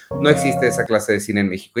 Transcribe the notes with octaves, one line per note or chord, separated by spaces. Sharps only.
F2 C#3 F3 C4 A#4 C#5
D#5
C#5 F5
C#5 F5